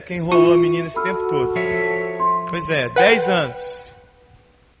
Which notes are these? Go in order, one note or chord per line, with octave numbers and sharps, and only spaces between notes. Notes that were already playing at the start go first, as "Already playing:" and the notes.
F4 E5 C#6 D#7
F#4 A4 B5 E6 F6
F3 C#5 E5
C6
B4 F#5 G5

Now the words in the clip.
Quem enrolou a menina esse tempo todo. Pois é, 10 anos.